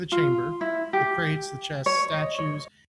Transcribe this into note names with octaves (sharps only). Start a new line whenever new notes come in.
F4
E4
G4
C#5
D#5
C#5